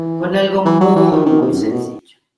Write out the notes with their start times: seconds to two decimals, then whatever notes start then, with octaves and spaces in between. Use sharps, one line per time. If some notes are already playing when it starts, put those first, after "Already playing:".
Already playing: E3
0.65 E3
0.81 F#3
0.96 E3
1.11 D#3
1.26 D#3
1.42 C3
1.53 F#2
1.62 A2
1.72 B2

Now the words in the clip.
Con algo muy, muy sencillo,